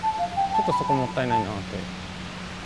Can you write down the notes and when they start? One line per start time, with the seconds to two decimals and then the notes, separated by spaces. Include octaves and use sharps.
0.03 A5
0.19 F5
0.36 G5
0.54 A5
0.71 B5
0.88 A5
1.30 A5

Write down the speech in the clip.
ちょっとそこもったいないなって